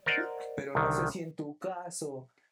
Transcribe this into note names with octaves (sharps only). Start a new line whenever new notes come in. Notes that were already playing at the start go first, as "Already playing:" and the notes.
A#4 C5 D5 D#5 F#5
C2 D3 D#3